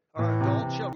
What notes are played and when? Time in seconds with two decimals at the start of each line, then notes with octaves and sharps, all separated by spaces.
0.18 A2 E3
0.40 C3
0.62 C3